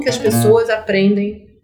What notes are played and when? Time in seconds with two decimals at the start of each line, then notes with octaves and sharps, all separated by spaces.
0.08 C3
0.14 B3
0.20 C#4
0.25 A2
0.31 A#2